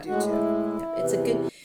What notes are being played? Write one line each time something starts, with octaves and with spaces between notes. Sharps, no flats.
A2 G#3 F#4
E4
E2 C3 E3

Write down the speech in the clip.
I do too. Yep. It's a good